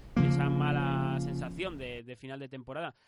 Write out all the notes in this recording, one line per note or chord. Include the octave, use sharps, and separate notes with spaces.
C#3 F3 A#3